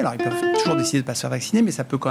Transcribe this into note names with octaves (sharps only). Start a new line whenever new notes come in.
F4
F4
F4
A4
E4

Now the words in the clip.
Alors, ils peuvent toujours décider de ne pas se faire vacciner, mais ça peut quand